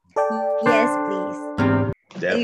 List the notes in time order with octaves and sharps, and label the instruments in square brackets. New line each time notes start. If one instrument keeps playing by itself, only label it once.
[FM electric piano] A4 D5 G5
[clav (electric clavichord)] D4 C5
[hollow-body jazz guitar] E2 C3 C4 [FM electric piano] G#2 F6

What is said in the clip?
Yes, please. Definitely.